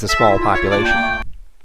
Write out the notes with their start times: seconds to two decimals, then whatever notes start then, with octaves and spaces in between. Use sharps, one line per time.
0.08 A4 E5
0.18 F4
0.29 E4
0.39 F4
0.55 C#5
0.70 D4 D5
0.80 A#3
0.85 G5
0.93 A#3
1.01 A3